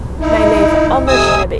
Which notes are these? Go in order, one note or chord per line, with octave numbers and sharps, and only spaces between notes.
D#4 E4
F2 C3 G#5 D#6 E6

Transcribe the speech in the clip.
mijn leven anders hebben.